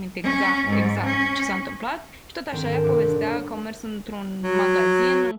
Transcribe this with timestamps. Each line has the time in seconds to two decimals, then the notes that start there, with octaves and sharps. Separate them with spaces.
0.23 C#4
0.68 G#2
1.05 C#4
2.52 D2 G#2 D#3 C4 G5 D7
2.67 C4 A4 A#4
2.84 D#1 G2 C3 F#5 D6
3.09 D4
3.25 C#5 D5
4.42 F#3